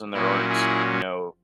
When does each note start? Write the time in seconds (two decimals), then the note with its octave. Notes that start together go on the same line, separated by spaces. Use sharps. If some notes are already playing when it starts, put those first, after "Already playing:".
0.13 A#2 F#3 C#4 E4
0.49 E4 G#4